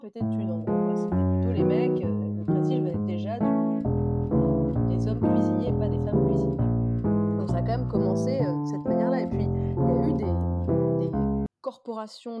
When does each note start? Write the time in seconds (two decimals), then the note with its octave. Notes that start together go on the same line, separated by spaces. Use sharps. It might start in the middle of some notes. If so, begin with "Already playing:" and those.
0.21 A2
0.67 F3 G#3
1.12 F#2
1.57 D#3 F#3 B3
2.03 G#2
2.48 D#3 F#3
2.94 G#2
3.40 E3 A3 C#4
3.85 E1
4.31 D2 C#3 E3
4.75 A#1
5.21 G#2 F3 A#3 D#4
5.67 E1
6.12 D2 C#3 E3 G3
6.59 A#1
7.04 G#2 E3 G#3
7.49 B1
7.94 A2 E3 G3
8.39 D3
8.85 F3 A3 C4
9.31 F1
9.77 D#2 C#3 F3
10.23 F2
10.68 C3 E3 G3
11.13 C#2